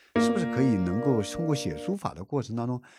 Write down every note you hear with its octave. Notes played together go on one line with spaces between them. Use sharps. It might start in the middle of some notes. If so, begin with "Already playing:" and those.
A#3 F4 A#4 D5 F5
D4 A#4 D5 F5